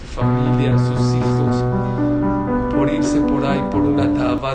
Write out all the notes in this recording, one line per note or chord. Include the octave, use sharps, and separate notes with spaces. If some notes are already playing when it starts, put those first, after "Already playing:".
B2
B2
B2
B2
B2
B2
G3
D4
G3
B3
D4
D4
B3
G3
G2
G2